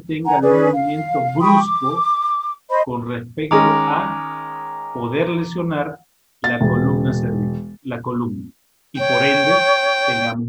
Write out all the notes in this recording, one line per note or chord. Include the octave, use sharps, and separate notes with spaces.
F#5 G#5 A#5
C#4 G#4 B4 D5
F5
G5 B5 C#6 D#6
D6
C5 D#5 B5
D#3 G#3 C#4 A#5 D6
A6
E1
C#5 G5